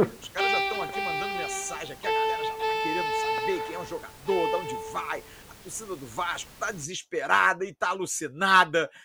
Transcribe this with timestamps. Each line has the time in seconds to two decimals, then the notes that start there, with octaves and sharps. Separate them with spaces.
0.37 G4
0.93 G4
2.04 A4
2.60 A4
4.26 A4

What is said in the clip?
Os caras já estão aqui mandando mensagem aqui, a galera já está querendo saber quem é o jogador, de onde vai. A torcida do Vasco está desesperada e está alucinada.